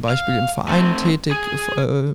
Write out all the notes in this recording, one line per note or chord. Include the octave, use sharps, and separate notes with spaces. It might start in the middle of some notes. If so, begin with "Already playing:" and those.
F5
A3 C4
G#4